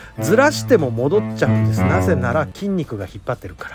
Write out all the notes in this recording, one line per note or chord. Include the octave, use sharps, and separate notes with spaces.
A2
A2
A2
A2
F#2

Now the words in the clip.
ずらしても戻っちゃうんです。なぜなら筋肉が引っ張ってるから。